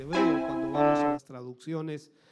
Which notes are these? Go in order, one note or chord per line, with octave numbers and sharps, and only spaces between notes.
C4 E4 G#5
D3